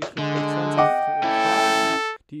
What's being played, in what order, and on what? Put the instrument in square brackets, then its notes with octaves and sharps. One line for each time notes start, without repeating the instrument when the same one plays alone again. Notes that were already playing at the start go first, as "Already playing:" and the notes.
[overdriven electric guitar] D3 [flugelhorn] G#3
[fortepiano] D#5 F#5 D6 [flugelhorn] G5
[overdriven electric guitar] C#4 E4 [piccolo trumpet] A4